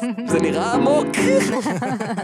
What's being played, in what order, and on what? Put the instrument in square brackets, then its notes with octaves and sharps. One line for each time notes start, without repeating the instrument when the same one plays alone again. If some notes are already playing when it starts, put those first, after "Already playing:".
Already playing: [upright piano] E5
F#2 E3 G3
D2 C#3 E3
D2 D3 G3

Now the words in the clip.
זה נראה עמוק.